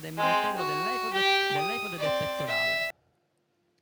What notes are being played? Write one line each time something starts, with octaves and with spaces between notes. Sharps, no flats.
G#3 C4
F#4
G4 G5
D#6
C4 D5
E5